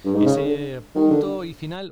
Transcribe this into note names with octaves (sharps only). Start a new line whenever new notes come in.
G2
G#2
C#3
D3
D#3
D3